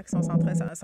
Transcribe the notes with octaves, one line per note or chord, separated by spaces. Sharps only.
E3
E3